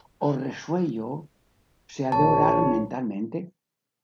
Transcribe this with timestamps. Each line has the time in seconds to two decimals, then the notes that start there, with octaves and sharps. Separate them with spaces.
2.12 A#1 C#5 A5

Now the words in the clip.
o resuello se ha de orar mentalmente